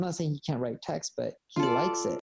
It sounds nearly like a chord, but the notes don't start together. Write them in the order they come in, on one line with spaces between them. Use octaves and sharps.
F4 A4 D5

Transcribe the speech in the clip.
not saying he can't write text, but he likes it.